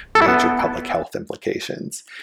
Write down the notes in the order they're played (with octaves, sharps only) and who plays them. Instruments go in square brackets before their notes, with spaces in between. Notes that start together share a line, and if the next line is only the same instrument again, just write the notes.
[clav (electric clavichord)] A4
E4
B3